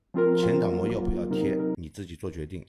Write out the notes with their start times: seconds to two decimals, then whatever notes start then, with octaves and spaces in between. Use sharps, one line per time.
0.14 F3 C4 F4 A#4
0.43 F3 C4 F4 A#4
0.72 F#3 A#3 F4
1.01 F#3 A#3 F4
1.30 C3 F#3 C4 D#4 A#4
1.59 D#4 A#4